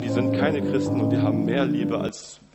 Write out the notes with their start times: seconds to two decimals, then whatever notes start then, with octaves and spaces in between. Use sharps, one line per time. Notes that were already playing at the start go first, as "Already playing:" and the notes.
Already playing: A1
0.09 C5
0.16 G2
0.39 G2 B4
0.62 D3
0.86 A1
1.10 D3
1.32 F3
1.57 D3
1.80 G2